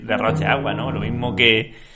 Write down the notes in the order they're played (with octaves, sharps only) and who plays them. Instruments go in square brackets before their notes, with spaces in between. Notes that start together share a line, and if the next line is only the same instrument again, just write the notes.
[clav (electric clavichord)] B3
[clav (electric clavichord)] F#2 [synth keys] D#3
[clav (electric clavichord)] C#3
D#4
F#2
F#2
F#2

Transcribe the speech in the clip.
derroche agua, ¿no? Lo mismo que